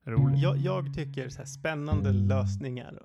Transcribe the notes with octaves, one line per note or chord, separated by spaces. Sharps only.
C#3
G2